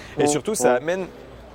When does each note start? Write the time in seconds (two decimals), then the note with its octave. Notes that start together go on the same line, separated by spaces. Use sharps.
0.18 D3
0.60 B2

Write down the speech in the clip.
Et surtout, ça amène